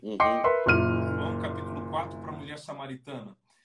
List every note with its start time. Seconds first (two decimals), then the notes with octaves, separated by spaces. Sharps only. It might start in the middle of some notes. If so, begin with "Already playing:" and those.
0.20 D#5 G5 C6 D6 C7 C#7
0.44 A#4 B4 E5 B5 C6
0.66 F#1 A#2 E4 F6 D#7